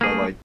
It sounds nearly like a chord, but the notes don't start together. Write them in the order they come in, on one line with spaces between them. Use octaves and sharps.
A#3 G#4 A3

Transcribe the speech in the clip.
but like